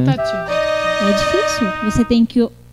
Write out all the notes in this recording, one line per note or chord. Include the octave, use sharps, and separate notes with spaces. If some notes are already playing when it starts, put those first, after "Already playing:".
G4 E5
D#4 D5 D#5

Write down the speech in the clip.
Escutativo. É difícil. Você tem que